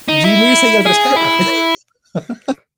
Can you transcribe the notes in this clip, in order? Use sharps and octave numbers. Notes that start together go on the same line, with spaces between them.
D#4
E4
G#4
E4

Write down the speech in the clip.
Jim Irsay al rescate.